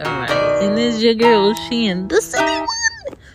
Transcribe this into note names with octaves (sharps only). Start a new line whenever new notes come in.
A#2 F#4
B2 D#3 D5
E3 A#5
D#4 G4 E5